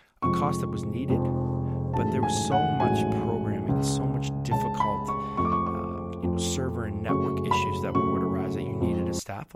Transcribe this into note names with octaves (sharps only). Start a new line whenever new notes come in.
F1 F2 F3 G#3 C#6
F1 F2 F3 G#3
A1 G#2 F#3 A3 A5
G#5
F#5
A1 G#2 F#3 A3 G#5
C#2 C#3 G#3
C#2 C#3 G#3 A5
B5
C#6
F2 F3 A3 C#6
D6
C#6
C#6
F2 F3 A3
F#1 F#2 C#3 F#3 A3 C#6
B5
F#1 F#2 C#3 F#3 A3 C#6
F2 F3 G#3